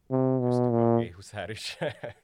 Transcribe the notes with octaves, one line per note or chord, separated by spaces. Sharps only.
C3
B2
A#2